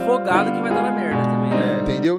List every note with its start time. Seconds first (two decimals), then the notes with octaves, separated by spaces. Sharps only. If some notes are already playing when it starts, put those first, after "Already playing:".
Already playing: G3 C4 F4
0.30 D3 G3 B3 F4
0.70 G#3 B3 F4 G#4
1.11 B2 G#3 D4
1.51 D3 G3 C4 D#4